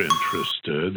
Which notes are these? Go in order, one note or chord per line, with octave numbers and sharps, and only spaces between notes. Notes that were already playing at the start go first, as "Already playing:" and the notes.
C#6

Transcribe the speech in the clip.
interested